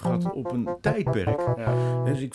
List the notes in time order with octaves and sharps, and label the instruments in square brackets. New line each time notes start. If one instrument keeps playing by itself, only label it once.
[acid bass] F3 [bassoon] G3
[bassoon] G3
F3
F3
[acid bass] D3 [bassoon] F3
[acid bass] C3 [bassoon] E3
[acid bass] A2 [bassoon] D3
[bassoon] F3
[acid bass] B2 [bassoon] E3
[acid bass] B2 [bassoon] E3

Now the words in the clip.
gehad op een tijdperk. Ja. Hè, dus ik